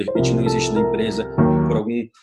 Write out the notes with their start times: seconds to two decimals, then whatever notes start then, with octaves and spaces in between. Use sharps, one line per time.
0.08 C5
0.15 C2 C3 F3 A#4
0.46 A4
0.76 A#4
1.38 D#2 D#3 F#3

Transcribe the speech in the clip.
repente, não existe na empresa, ou por algum